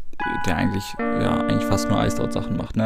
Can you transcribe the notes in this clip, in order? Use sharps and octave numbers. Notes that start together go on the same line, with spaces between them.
G#5 B5 F#6
A#3 D4